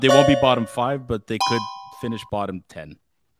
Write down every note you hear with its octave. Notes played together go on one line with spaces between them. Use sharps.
C#5 D5 F5 C#6 F#6 A#6
G5 B5 C6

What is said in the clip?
They won't be bottom five, but they could finish bottom ten.